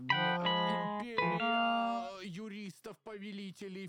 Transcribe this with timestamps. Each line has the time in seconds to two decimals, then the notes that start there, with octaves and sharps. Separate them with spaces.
0.10 F3 F#5 G5 B5
0.45 G#3 B5
1.18 E3 F3 B4
1.40 A#3 F5